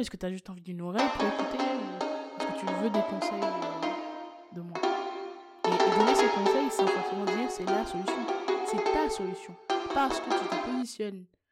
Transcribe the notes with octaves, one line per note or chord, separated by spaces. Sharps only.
C4 D4
C#4 D#4
C#4 D#4
C4 D4
C#4 D#4
C#4 D#4
C#4 D#4
D4 E4
D#4 F4
D4 E4
D4 E4
D#4 F4
F#4
F4 G4
A4
A#4
G4 A4
A4
A#4
G4 A4
G#4 A#4
G4 A4
G4
F#4 G#4
F#4 G#4
F4 G4
E4 F#4
F4 G4
F#4 G#4
A4
G#4
G4 A4
F4 G4
E4 F#4
E4 F#4
F4 G4
D#4 F4